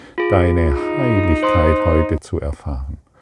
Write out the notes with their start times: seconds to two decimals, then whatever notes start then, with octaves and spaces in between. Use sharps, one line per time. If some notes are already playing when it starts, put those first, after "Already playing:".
0.18 F4 G#4
0.78 D#4
1.43 C5 C6 D#6